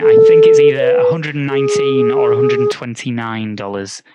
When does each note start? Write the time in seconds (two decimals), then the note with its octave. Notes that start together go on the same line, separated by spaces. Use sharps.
0.01 A4
0.76 C#5
0.81 B4
1.50 G#4